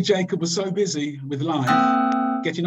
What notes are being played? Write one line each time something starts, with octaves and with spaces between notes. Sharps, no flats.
A#3 C4 G5 D#6 E6 F#6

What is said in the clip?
Jacob was so busy with life, getting